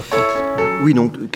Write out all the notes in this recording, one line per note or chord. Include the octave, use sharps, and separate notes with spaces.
E4 A4 C#5
C#4
F#3 A4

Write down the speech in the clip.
oui, donc